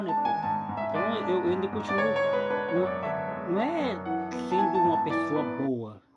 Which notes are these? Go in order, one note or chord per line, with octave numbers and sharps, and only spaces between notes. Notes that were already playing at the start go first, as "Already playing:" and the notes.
Already playing: G#3
A5
D4
G#5
G#2 A5
G#2
E5
G#3 D5
D4
G#2
G#2
D5
D3 C#5
C#5
G#3
B4
D4 B4
C#5
F#2
D5
D3 E5
G#3
D4
F#2
E3 F#5
B3
A5
E4 G#5
A5
G#2
A5
E3 D5
B3 B4